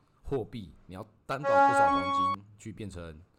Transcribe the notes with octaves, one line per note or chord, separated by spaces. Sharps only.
C#4
C#6